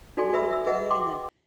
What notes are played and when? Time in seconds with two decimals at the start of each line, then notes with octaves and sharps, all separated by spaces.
0.17 D#4 F#4 A4 D5 G#5 C6
0.33 F#4 B4 E5 B5 E6
0.51 E5 E6
0.67 G#4 B4 D#5 E5 F#5
0.90 F#5 G5 C6 D6